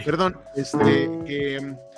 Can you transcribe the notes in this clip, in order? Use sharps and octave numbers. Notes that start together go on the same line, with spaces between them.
D3
A2
E3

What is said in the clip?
Perdón, este, que,